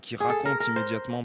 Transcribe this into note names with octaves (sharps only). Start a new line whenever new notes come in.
G#4
A4
A#4
A#4
C5